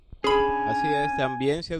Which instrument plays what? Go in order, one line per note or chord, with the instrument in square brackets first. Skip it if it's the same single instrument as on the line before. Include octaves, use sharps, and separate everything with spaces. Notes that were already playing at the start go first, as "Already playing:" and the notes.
[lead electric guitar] C#4 D4 [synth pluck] G#4 B5 [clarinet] G#5